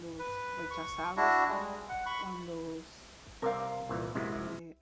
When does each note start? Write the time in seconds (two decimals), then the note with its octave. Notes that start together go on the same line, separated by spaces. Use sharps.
0.19 B4
0.71 C#6
1.17 D4 E4 F#4
1.49 G3 G#3
1.89 F#5
2.06 B5 C#6
3.42 C3 G3 A#4 F5
3.89 C2 A#2 E3
4.15 F#2 C3 G#3 E4